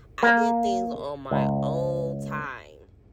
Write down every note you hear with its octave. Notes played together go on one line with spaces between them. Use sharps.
A#3
C#2